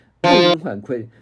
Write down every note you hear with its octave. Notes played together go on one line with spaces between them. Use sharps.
F3